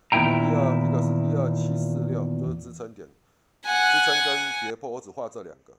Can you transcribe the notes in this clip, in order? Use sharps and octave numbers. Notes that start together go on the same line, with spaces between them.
E2 A#2 D#3 E4 G5 A#5
F#5 G#5